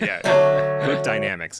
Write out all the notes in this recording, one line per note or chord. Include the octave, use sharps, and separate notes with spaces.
D3 F#3 A3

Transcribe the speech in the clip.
Yeah, group dynamics.